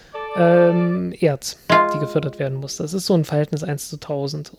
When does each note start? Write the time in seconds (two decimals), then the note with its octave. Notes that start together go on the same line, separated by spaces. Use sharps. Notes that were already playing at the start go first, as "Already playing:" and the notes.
0.15 A4 D5
1.69 G#3 F4